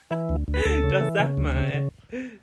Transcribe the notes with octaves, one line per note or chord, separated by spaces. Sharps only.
E3
D2
D2
B4
D2 A4
C#3
E3
C#3
D2
C#3
C#3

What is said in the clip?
Doch sag mal.